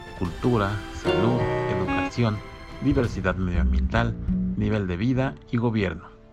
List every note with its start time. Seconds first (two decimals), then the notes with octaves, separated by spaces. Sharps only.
0.44 E4
1.05 D#3 F#3 F4 F5
1.38 B2
1.87 C#4
2.91 F#2 A#2
3.54 C2 F#3
3.92 A#1 F3
4.28 A#1 F#3
4.60 D#2 C4
5.15 D2